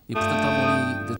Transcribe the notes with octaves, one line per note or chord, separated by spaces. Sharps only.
G2 A3 F4 G5 D#6